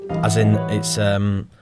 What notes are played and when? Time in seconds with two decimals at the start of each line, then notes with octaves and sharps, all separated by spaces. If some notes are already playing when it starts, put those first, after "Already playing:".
Already playing: G4
0.09 E3 D#5 F5
0.24 E5 F#5
0.38 E3 D#5 F5
0.53 B4 C#5